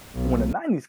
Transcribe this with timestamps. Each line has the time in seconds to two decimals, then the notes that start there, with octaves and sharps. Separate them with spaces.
0.14 B1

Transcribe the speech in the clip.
when the 90s